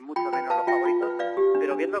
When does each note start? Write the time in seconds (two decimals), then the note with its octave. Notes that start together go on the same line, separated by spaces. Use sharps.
0.16 F4 G5 B5
0.33 B4 G5 B5
0.50 B4 F5 A5
0.67 F4 E5 G5
0.85 F4
1.03 B4
1.19 B4 D5 F5
1.37 G4
1.55 D4
1.71 D4